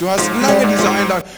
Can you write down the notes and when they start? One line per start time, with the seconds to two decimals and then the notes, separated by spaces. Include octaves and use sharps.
0.17 G#2 F3
0.41 G#3
0.48 G3
0.64 G#2
0.79 F3
0.86 G#2